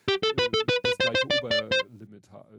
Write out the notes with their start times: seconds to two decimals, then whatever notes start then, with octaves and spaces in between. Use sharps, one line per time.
0.08 G4
0.23 A4
0.39 B4
0.54 A4
0.69 B4
0.85 B4
1.00 C5
1.15 C5
1.31 D5
1.51 D5
1.72 C5